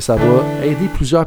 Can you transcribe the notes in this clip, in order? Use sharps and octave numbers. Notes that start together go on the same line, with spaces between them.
D3 E3 A3 D4